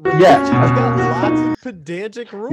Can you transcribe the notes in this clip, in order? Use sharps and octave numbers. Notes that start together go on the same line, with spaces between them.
F#4
C#4
B2
A#3
F#4
D#4